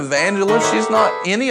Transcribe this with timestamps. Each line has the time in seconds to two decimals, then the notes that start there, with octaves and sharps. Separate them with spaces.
0.16 E4
0.48 D#3 A3 F#4 A#4 D#5 F5
0.60 F#4 G4 C5 C#5 E5 F#5
0.95 G#4 A4 B4 C5 D5